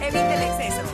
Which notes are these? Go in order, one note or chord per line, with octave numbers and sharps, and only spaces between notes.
F3 D5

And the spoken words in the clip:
Evite el exceso.